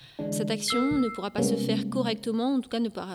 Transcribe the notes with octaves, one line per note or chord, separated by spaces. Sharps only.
D3 E3 G#3 D4
A#3 E6 C7
C3 G3 G#3 A#3 B3 C#4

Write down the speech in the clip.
cette action ne pourra pas se faire correctement, en tout cas ne